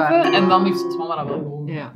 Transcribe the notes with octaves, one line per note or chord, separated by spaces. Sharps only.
C#4 F4 F#4 C#6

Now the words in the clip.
Ja. En dan heeft ons mama dat wel gewoon Ja.